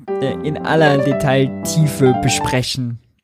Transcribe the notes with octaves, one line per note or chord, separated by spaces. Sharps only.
G3 G4
F2
F2
F2
G3
C#5
G3
D5
G2 E5
G2
G2
E3
G2
G2
G5
D3 F5
D3 G5
A5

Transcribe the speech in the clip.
äh, in aller Detailtiefe besprechen.